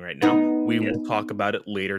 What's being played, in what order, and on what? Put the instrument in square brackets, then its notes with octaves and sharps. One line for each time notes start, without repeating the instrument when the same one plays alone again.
[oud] B3 D#4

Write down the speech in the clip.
right now. We Yes. will talk about it later